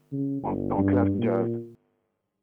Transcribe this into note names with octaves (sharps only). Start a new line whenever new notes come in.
C#3
G1
G2
A#2